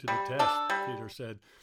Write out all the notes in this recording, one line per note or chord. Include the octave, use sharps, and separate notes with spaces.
G3
D4 A4
G3